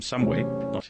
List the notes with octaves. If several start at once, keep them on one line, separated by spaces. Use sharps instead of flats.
E2 C3 F#3 A3 C4 C#4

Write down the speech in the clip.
somewhere, not